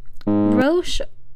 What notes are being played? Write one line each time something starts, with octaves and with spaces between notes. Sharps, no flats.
G#2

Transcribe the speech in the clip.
Roch